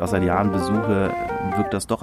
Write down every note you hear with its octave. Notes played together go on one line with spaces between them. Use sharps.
A#3
G3 A#4
G3
A#3
G4
D4
C4
F4 A#4
D4
F4 F5
A#4 G5
G4 F5
D5